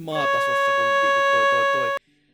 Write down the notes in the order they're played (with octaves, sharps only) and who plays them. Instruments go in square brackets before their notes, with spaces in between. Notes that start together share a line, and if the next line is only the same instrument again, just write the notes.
[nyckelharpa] C#5